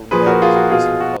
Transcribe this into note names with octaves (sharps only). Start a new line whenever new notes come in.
A#2 F3 G#4 B4
F#4 A#4
F4 G#4
F#4
B2 F4 G#4
F#4